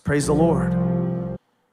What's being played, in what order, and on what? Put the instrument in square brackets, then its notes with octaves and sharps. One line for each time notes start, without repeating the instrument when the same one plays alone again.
[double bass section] C2 F3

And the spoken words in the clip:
Praise the Lord.